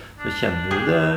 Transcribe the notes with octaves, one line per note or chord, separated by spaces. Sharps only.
D4
G4 G#4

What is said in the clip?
så kjenner du det